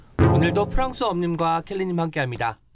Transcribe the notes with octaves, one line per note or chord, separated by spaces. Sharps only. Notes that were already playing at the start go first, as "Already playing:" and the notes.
F2 A2 C#3 F3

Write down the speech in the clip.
오늘도 프랑스 엄님과 켈리님 함께 합니다.